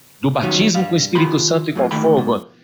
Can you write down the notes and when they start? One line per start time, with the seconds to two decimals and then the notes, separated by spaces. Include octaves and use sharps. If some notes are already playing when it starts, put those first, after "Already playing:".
0.43 D#3 F#3 G3 C#4
0.74 G2 G3 F5
1.15 D#3 F4 G4 B5 C6
1.75 F#2 A2 C3
1.91 D2 A#2 D#3 A3 G5 B5
2.18 G#2 B2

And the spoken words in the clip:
do batismo com o Espírito Santo e com fogo,